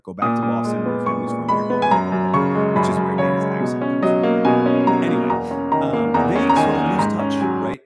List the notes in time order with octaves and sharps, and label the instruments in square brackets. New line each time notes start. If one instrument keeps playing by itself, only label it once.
[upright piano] A#2 D#6
A#2
G#3
B3
A#2 C#6
A#2
G#3 B5
B3
G#5
F#2 A#5
F#2
C#3 C#6
G#3
F#2 B5
F#2
C#3 C#5
G#3
B2
C#4
F#3 D#5
A#3
B2 G#5
C#4
F#3 A#5
A#3
E2 A#5
C#4
D#3 A#5
A#3
E2 A#5
C#4
A#5
D#3 G#5
A#3
G#2 A#5
C#4
F#3 G#5